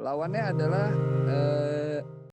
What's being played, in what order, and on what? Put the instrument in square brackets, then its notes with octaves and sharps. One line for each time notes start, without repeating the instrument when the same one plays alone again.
[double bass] C3 D#3